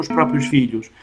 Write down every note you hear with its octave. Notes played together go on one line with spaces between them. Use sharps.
B3